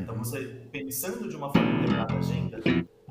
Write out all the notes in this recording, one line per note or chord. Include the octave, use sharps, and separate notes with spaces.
D1 A1 B2 D3
E1 C2
F1
F2 B2 E3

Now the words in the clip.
Então, você pensando de uma forma integrada a agenda,